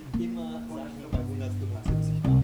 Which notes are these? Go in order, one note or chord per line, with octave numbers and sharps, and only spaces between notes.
A#3
G2 B3
A1 D#3
C2